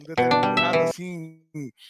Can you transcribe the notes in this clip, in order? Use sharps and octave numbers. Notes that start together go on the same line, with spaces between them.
B2
D4
G3
E5
E3